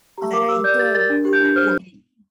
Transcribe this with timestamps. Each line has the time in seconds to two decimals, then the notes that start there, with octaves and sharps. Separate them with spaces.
0.18 G4 A#5
0.33 A#4 D6
0.48 G4 E6
0.64 D5 G6
0.79 G4 A6
0.94 A#4 A6
1.10 D4
1.25 G4
1.33 G6
1.40 D4
1.56 C5 F6